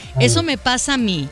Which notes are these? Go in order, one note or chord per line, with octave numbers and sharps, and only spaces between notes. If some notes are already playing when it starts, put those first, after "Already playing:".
C3
A#2
G2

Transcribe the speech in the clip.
eso me pasa a mí.